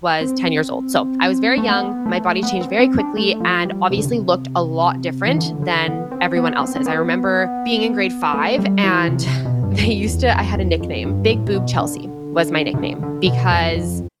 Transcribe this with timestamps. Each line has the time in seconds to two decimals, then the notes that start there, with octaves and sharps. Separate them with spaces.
0.21 C4
1.57 A3
1.68 B3
2.06 A3
2.43 B3
2.61 C4
2.79 C4
2.98 D4
3.17 A3
3.40 F3
3.65 G3
3.90 C3
3.98 D3
4.05 C3
5.27 E3
5.38 D3
5.62 D3
5.88 B3
6.11 C4
6.36 B3
6.61 C4
6.76 C4
6.86 B3
8.34 A3
8.58 G3
8.84 E3
9.08 C3
9.27 C3
9.45 B2
9.63 G2
9.82 F2
10.07 E2
10.31 F2
10.56 E2
10.80 F2
11.05 G2
11.30 A2
11.47 C3
11.54 B2
11.79 D3
12.74 C3
12.77 D3
13.03 D3
13.26 B2
13.51 F2
13.76 F2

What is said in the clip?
was 10 years old. So I was very young. My body changed very quickly and obviously looked a lot different than everyone else's. I remember being in grade five and they used to, I had a nickname. Big Boob Chelsea was my nickname because